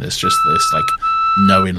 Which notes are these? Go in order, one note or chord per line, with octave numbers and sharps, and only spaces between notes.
E6
E6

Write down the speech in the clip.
there's just this like knowing